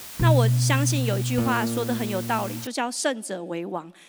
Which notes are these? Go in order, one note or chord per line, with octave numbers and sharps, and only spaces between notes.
B2
A#2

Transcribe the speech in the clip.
那我相信有一句话说得很有道理，就叫胜者为王。